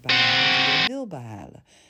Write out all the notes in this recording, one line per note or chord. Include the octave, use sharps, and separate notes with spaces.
C4 F#4